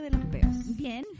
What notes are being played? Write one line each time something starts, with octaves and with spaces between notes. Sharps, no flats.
C4
D#3
F#3
B3